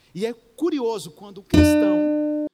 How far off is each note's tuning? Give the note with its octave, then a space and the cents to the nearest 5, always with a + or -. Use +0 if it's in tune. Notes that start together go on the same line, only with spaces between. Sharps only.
D4 +40